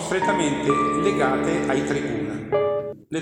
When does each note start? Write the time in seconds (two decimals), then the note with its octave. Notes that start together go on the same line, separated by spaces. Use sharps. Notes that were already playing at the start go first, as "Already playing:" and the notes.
0.22 D2 A#5
0.70 D6
2.52 G#4 D5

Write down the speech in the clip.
strettamente legate ai tre guna le